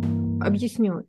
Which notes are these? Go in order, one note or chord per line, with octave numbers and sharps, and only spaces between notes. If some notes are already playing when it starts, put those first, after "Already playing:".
Already playing: G2 E3 A#3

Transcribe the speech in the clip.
Объясню.